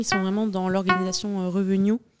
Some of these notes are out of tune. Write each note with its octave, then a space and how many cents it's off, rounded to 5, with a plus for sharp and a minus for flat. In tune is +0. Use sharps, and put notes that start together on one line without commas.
F#4 +40
F#4 -30